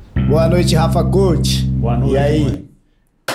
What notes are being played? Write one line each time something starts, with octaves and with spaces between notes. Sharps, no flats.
C2 A2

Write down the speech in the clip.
Boa noite, Rafa Coach. Boa noite. E aí? Mãe.